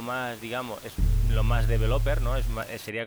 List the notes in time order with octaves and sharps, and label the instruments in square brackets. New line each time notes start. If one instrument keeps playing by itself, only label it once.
[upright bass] E1 A2